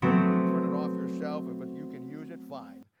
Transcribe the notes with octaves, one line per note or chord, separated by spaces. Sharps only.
F#3 A3 B3 C4